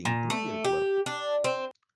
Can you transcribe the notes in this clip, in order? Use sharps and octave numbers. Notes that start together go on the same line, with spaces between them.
A#2
A3
G4
D4
C4